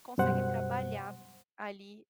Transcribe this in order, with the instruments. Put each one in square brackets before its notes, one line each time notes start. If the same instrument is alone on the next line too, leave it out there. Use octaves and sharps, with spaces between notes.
[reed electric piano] F#2 B2 G3 C5 F#5